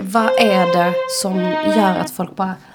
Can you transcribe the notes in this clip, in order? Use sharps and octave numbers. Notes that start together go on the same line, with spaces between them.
C5
D#4